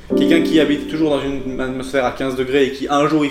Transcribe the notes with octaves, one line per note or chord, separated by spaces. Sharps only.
G3 C4 D4 F4